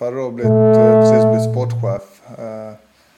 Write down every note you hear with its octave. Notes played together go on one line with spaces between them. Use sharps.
A#2 A3